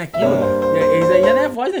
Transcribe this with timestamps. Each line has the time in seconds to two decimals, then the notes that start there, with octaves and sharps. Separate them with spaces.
0.14 E5
0.22 G2 G3 A#3 C#5
0.42 C5
0.62 C5
0.81 C5
1.01 C5
1.12 C#5
1.23 C5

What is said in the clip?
aquilo. É. E aí, Isso aí já não é voz, né?